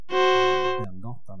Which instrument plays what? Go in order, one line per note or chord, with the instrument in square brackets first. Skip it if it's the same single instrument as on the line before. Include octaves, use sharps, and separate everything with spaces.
[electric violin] F#4 C5